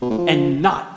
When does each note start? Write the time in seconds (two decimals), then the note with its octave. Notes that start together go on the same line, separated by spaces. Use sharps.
0.02 B2
0.10 A2
0.18 F3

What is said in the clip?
and not